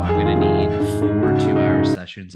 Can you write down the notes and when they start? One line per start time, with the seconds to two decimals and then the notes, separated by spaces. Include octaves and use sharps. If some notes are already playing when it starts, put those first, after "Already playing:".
Already playing: F2
0.09 G#4
0.15 D#3
0.26 F4
0.36 C3
0.42 G#4
0.59 G#2
0.80 G#2
1.02 G#2
1.23 C#3 F#4
1.45 C#3
1.56 D#4
1.67 F#2